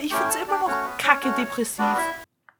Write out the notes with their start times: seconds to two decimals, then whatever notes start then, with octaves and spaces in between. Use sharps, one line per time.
0.11 A3 C#4 E4 G4 G5
0.29 A4 A5
0.48 D4 D5
0.67 A3 C#4 F#4 C#5
0.85 B3 B4
1.03 C#4 C#5
1.22 A3 C#4 F#4
1.78 G3 B3 D4 F#4 D5
1.97 E4 E5